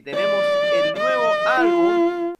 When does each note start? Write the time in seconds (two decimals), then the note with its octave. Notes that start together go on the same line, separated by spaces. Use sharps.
0.14 D5
0.97 D#5
1.61 F4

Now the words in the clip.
Tenemos el nuevo álbum